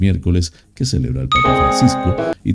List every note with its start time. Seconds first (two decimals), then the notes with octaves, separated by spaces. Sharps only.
1.32 D#6 C#7
1.44 G#3 C4 D4
2.18 E3